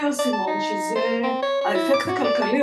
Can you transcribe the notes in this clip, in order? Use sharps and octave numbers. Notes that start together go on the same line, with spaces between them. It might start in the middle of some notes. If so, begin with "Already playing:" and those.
D5
A5
D#4
C5
C4
C#5
C#5
E4
D6
F#4
D5
A5